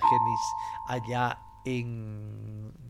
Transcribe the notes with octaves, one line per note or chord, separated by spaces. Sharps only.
A5 A#5 C6